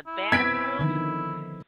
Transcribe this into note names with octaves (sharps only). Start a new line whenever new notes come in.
E4
B3 C4 G#6 B6 D7
D3 D#3 F3 E4